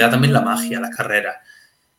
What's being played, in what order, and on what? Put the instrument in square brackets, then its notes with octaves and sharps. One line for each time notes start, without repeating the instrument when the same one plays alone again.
[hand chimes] A#3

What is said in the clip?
da también la magia a las carreras.